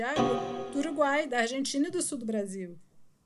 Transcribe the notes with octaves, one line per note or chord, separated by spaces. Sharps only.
A#3 B3 F4 G4 C#5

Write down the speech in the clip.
água do Uruguai, da Argentina e do sul do Brasil.